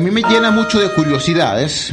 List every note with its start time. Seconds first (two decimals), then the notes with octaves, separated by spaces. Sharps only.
0.24 E4 D#5 E5 A#5 F6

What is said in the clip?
mí me llena mucho de curiosidades,